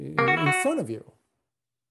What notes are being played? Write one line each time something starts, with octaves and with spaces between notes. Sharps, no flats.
A#3
F#4
E4
F#4